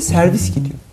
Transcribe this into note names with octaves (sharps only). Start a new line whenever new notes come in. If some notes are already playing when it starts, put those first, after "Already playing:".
F#2 E3
C#3
F#2
C#3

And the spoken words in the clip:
servis gidiyor.